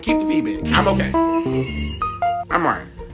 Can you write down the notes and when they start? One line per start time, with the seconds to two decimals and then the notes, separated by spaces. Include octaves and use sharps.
0.09 D#4
0.62 D#2
0.76 C2
1.14 E4
1.46 C3
1.68 D2
2.02 D#6
2.22 F5